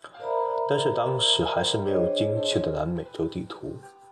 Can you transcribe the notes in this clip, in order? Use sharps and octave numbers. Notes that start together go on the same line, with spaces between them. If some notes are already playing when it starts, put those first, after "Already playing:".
A#4 C5 D5 E5 A#5 B5
D4 G#4 C5 C#5 D#5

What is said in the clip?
但是当时还是没有精确的南美洲地图，